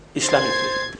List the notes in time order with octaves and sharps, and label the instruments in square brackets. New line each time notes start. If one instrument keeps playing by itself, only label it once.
[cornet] C5 [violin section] G#6 A6 C7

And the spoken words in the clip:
Islamically.